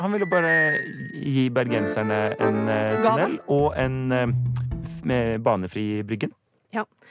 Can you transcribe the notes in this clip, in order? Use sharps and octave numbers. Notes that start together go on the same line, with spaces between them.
B6
A6
A#6
G#6
F3 A3 D4
A4
C4 D#4 G4 A4
G#3 C#4
F#4 A4 E5
F2
E2
C4
B2
E1
E3
D2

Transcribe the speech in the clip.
Han ville bare gi bergenserne en eh, tunnel og en f- med banefri Bryggen.